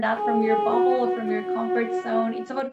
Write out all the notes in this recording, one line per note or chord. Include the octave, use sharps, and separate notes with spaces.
G#4
G#4
F#4
F#4
F#4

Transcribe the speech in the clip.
that from your bubble or from your comfort zone. It's about